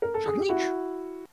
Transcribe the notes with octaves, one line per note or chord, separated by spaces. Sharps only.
A#4
A4
G#4
G4
E4 F#4